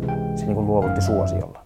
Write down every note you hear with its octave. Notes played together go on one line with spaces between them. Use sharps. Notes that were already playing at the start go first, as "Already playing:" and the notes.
Already playing: C#2 C3 E3 G#3
G5
G1 F#2 D#3 F#3 F5
E5